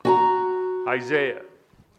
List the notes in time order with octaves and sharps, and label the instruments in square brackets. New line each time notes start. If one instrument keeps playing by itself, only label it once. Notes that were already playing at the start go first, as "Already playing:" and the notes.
[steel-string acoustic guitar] F#4 G#5 A#5